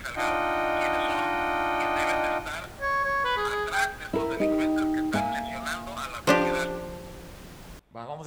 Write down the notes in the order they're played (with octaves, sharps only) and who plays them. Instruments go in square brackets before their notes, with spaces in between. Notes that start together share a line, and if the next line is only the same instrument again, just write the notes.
[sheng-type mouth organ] D4 D#4 F4 D#5 F#5 G5
[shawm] C#5
C#5
B4
G#4
G#4
G5
[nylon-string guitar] E4 A#4
D#4 G4
A#3 E5 G#5
[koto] F3 D4 G4